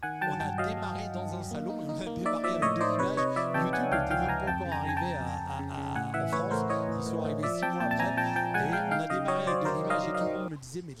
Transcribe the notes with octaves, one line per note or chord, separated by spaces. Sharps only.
D#3 F#5 G#5
F#3 G5 A5
G2 G5 A5
F#3 D#5 F5
F#3
F#3
G2
F#3
A#3
D#4
D#4
A#3
D#4 D5 E5
F3 D5 E5
A2 C#5 D#5
D#4 C5 D5
C3 B4 C#5
C3 C#5 D#5
F3 D5 E5
C3 G5 A5
C3 F#5 G#5
C#2 F5 G5
F3 F5 G5
C#2 G#5 A#5
F2 G5 A5
C#3
G#5 A#5
C#3 G#5
G5 A5
F2
F2
F2
C#3
C#3
A2 F#5 G#5
E3 E5 F#5
A2 B4 C#5
A3 A#4 C5
E3 C#5 D#5
A2
A2
A2
F3 D5 E5
C4 G5 A5
A#2 G5 A5
A5
C4 G#5 A#5
F3 G5 A5
F3 G5 A5
G#3 F#5 G#5
G#3 F5 G5
D#4 F5 G5
C#3 D#5 F5
F#3 C#5 D#5
F#3 C5 D5
F#3 A#4 C5
D#4
D#5 F5
F#3
D#5 F5
D#4